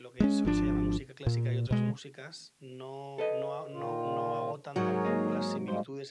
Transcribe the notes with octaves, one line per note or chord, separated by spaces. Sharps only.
G#3 A3 C#4
G#1 F3 D4
A#2
B2 G#3
A4 B4 D#5
A#2 D#3 F4
G#2 F#3 F#4 G#4 A#4 C#5
A#3 D#4
G2 G3 G#3 A#3 C5